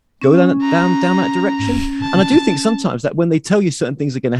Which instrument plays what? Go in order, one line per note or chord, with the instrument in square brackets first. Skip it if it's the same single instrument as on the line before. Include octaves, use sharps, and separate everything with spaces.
[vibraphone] C#4
[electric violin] A#5
A5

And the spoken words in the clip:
go down down down that direction. and I do think sometimes that when they tell you certain things are going to